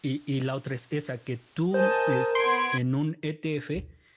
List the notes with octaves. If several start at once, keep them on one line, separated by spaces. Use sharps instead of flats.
A#4 C5 D#5 G#5 A5
B3 C6 G#6 D7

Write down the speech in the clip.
Y, y, la otra es esa, que tú es, en un ETF,